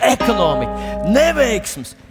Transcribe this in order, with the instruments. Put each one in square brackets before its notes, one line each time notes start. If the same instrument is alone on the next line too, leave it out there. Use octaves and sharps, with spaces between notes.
[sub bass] A1 [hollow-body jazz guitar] G3 C4 A#5 [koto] G#4 [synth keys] D#5